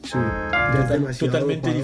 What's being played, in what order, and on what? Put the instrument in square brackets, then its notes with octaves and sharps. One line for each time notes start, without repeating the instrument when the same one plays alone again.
[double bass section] F2 G#2 G#3 [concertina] D#4 A4 C5 [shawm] G#5
[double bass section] C2 A#2 D3 [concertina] F4 D5 [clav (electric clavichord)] F5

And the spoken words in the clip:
sí ya es demasiado totalmente dopado.